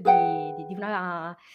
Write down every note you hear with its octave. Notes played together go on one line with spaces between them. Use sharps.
G#4 B4 F#5 G5